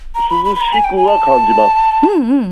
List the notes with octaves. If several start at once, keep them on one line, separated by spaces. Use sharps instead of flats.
A#5
B5
B5
B5
A#5
G#5
G5
G#5
A5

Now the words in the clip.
涼しくは感じます。うんうんう